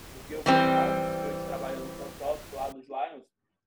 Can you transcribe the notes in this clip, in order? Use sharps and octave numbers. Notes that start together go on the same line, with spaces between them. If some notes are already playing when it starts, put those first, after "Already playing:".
E3 G3 C4